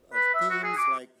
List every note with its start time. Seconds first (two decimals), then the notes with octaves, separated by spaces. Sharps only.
0.14 B4
0.34 E5
0.50 F#4
0.64 G#4
0.78 D6